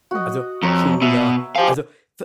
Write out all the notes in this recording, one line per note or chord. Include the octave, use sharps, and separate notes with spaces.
F#4 D#5
F2 C#5 A#5
B2 E5
G4 C5 D#5 F5 G#5